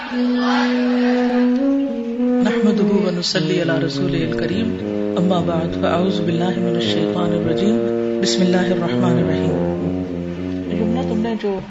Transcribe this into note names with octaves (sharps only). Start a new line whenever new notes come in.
B3
B3
C#4
A#3
B3
A#3
G#3
D#3
C#3
C#3
A#2
F#2
G#2
F2
F#2
G#2
A#2
A#2
G#2
G#2
A#2
B2
F#2
F2
F#2
F2
F#2
F2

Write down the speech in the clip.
نحمد ونسلی علی رسول الکریم۔ اما بعد، فاعوذ باللہ من الشیطان الرجیم۔ بسم اللہ الرحمن الرحیم۔ یمنا تم نے جو